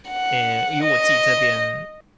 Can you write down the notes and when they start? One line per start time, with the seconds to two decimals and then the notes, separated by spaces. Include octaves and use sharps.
0.10 F#5
0.83 D#5